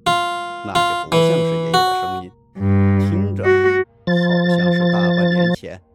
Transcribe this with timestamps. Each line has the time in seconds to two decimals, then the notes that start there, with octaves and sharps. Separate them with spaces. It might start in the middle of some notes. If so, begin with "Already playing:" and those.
0.07 F4
0.75 F4
1.12 E3
1.74 F#4
2.58 G2
3.44 F#4
4.07 F3 A6